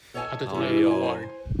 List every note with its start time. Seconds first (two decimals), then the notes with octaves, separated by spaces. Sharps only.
0.14 A4 C#5 D#5 F#5 G#5 A5
0.54 D#3 E3 C#4 E4 G#4
0.86 D#5 G#5
1.03 C5 G#5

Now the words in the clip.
啊，对对对，有 award，